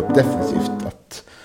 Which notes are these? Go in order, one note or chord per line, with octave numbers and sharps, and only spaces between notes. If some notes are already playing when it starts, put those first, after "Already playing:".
Already playing: G#2
B3 D4
B3 D4
A3 C#4
G#3 B3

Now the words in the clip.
upp defensivt. Att